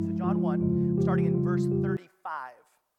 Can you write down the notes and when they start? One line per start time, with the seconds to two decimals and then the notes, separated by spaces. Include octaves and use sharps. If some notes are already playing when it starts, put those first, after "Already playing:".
Already playing: G2 F3 G#3 E4
0.24 G2 F3 G#3 F4
0.61 F2 C#3 F3 G#3 F4
0.98 F2 C#3 F3 G#3 G4
1.34 F2 C#3 G3 F4
1.71 F2 C#3 G3 G4